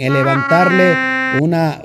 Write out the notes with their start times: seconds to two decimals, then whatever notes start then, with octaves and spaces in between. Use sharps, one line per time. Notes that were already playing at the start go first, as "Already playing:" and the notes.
0.09 C#4
0.25 E4
0.36 C#4
0.48 C#4
0.59 C#4
0.70 C4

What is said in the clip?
el levantarle una,